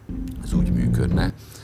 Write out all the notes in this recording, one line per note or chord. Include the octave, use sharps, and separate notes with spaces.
C4
G#3
F3
D#1
A#2
E2
F#2